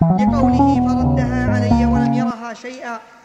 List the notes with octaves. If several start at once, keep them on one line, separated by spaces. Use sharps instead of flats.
E3
F#3
G#3
F#1 A#3
B3
E2 B2
C#4
E1 B3
D#2 C#3
A#1
G#2
C#2 A#3
C#3